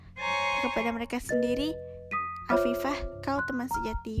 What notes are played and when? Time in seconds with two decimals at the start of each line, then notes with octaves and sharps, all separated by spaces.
0.19 C5 C#5 G#5 A#5 C6 C#6
1.29 B4 D#5 A6
2.11 D#6 B6 D#7
2.50 F4 C5 C#5 E5 D6 F6
3.38 C6 F#6
3.71 A#5 F6